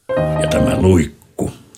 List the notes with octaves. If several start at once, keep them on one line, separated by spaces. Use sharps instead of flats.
C5
D#2 D#5
D#5
D#5
D#3 C4 C5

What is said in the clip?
Ja tämä luikku